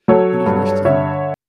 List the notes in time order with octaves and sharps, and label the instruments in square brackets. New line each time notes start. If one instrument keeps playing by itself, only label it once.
[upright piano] F#3 A4 C#5
G2
D3 C#5 E5